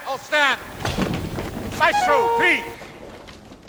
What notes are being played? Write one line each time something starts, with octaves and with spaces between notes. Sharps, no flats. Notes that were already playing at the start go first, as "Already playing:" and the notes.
G#5
F#5
A#4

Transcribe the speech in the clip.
All stand. Maestro, please.